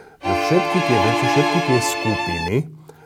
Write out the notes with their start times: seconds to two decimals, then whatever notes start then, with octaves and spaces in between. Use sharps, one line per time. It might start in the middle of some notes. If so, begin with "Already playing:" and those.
0.23 D4 F4 A4 G5
0.73 G#5
1.22 G#5
1.70 A5